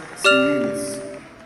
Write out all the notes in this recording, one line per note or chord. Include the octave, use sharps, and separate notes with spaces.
G4 D5 F6 F7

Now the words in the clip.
civiles.